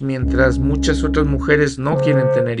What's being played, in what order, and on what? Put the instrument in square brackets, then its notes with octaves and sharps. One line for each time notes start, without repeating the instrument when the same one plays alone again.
[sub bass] C2 [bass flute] C#4
[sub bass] C#3 [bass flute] C5